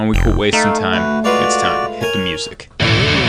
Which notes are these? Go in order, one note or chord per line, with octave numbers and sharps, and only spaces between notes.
F1 G5
A3 D#4 F5
D2 F#4 B4
G#3 F4 F#4 B4 D5
A#4 C#5 G#5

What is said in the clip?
don't we quit wasting time? It's time. Hit the music.